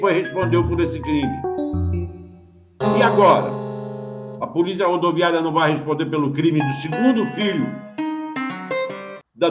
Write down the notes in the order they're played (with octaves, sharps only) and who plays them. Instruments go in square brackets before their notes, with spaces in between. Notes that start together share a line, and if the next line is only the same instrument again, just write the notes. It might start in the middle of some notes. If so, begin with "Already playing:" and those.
[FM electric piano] D#5
G#6
A#2
E2
B4
A#5
G5
F#4
D4
F2
F3
[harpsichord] C3 G#3 A3
[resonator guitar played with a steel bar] G#5
B3
B3
G#3
D#4
C4
F#3
C5
G3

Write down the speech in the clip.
foi respondeu por esse crime. E agora? A Polícia Rodoviária não vai responder pelo crime do segundo filho da